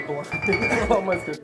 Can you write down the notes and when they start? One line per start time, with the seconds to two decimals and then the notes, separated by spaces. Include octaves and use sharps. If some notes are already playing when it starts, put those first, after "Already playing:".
Already playing: B6 C#7
0.32 D7
0.42 D7
0.53 C#7
0.62 D7
0.72 C#7
1.12 C#7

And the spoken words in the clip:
поломать, как